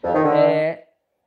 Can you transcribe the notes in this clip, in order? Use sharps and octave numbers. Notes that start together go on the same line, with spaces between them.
F2
D#3
D3